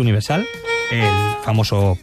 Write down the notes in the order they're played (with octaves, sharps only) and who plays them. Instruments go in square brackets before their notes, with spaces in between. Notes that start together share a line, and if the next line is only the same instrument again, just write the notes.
[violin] A#4
A#4
G#4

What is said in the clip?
universal, el famoso